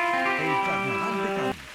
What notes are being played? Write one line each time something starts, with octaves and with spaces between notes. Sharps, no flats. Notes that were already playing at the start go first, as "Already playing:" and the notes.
Already playing: E4 F4
C4
G4
E4
G3
E4
G3
C4